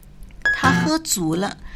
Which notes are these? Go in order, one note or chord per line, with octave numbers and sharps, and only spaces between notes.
G#6
B2 F3 A4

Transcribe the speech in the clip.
：“他喝足了，